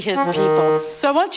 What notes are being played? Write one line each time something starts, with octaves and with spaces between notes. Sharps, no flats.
C#4
F3
D#3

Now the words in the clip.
his people. So I want